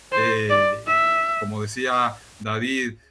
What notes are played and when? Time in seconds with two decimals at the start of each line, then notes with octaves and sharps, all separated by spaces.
0.12 C5
0.50 D5
0.87 E5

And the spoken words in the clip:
Eh, como decía David,